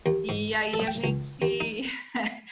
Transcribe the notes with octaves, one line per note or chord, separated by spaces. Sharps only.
D#2
G#2
A4
G5
C#2
D#2
D#4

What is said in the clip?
E aí a gente